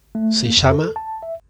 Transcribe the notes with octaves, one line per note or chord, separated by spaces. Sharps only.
A3
A#3
F2
A4
A5
E5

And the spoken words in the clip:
se llama